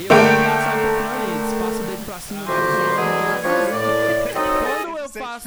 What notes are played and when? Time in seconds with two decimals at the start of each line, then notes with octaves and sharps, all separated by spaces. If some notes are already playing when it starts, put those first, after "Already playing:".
0.10 D3 A3 A#3 G5 D7
2.47 F2 A#2 D#3 F#4 G4 C6
2.97 B2 D3 E3 F#3 E4 G#4
3.43 F3 G3 D4 E4 B4 C#5
3.72 A2 D5
4.34 F#3 C4 D#4 A4 D#5
4.65 G#4 A4 D#5